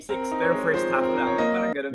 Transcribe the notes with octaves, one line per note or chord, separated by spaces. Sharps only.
C4 A#4
D#4
C#5
G#3
F3 C5
C4
A#4
D#4 C5
C#5
A#3 D#5